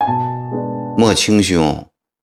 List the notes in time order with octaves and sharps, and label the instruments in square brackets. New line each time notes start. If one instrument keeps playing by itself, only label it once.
[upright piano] G#5
B2 A5
G#3 B3 D4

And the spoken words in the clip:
莫青兄，